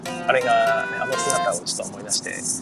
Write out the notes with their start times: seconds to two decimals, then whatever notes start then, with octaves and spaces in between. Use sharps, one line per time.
0.05 F3 B3
0.41 C4 A#4
0.67 E3 G3 B4
1.12 A3 A#3 F4 C5